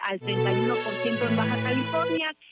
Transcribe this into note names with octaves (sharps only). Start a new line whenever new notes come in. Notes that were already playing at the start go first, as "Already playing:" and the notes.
B2 A4
C#5
A2 E3 B4